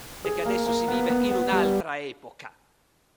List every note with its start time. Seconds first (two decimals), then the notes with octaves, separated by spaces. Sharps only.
0.25 G#4
0.45 A#3
0.66 A#3
0.88 B3
1.10 B3
1.31 B3
1.52 G3